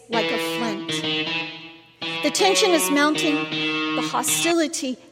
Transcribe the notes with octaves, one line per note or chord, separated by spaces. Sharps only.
E3
D#3
D#3
E3
E3
F#3
D#3
D#3
D#3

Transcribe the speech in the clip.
like a flint. The tension is mounting, the hostility